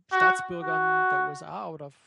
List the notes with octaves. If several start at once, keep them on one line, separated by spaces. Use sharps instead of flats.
F#4
F#4